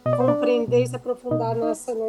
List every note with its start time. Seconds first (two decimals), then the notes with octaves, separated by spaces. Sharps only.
0.06 B2 D#5
0.13 D5
0.20 C5
0.28 D4 D5
0.68 B2
1.31 B2 D#4 D#5
1.62 D#4 D#5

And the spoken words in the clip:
compreender e se aprofundar nessa,